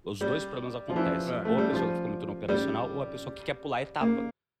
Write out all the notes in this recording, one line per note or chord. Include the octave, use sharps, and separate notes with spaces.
G3
F3
E3
A3
G3
F3
G3
A#3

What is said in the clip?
Os dois problemas acontecem. É. Ou a pessoa que fica muito no operacional, ou a pessoa que quer pular etapa.